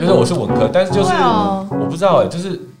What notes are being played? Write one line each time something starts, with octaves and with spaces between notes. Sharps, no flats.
B2 F#3 B3
D#2 C#3 B3 F#4
F#2 C#3 F#3
F#2 F#3 B3 D#4
C#3 F#3 C#4 F#4 B4
D#3 F#3 D#4